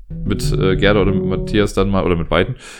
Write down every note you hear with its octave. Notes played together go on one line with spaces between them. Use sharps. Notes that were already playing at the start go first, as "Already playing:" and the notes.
E3
B2
D3
F#3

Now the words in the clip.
mit äh, Gerda oder mit Matthias dann mal oder mit beiden